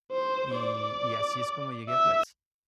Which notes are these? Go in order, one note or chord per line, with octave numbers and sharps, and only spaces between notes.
C5
D5
E5